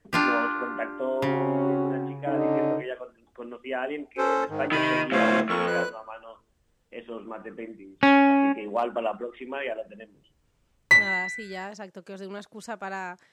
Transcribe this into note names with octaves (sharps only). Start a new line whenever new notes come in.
D4 F4 G4
C#3 C4 C#4 F#4
D3 C#4 D#4
C#4 A4 C5
G#2 D#3
C3 D#3 B5
C#2 A2 C5 C#5 F5
F2 A#4 C#6
B4 F#6
C#4
B6